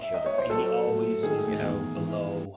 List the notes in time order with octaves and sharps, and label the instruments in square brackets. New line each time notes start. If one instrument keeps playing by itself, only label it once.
[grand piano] E5
D#5
C#5
C5
F#3 A4
A2
D#3 G#4
E2
E3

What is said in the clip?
should have been. He always is You now know? below